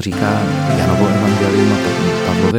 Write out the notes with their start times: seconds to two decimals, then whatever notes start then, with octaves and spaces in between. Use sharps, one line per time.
0.11 G2 D3 A3 C4 F5
0.69 B2 G3 C4 E4 E5
1.27 A2 F3 C4 G4
1.57 F4
1.85 C3 F3 A3 A4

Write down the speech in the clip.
říká Janovo evangelium a Pavlovi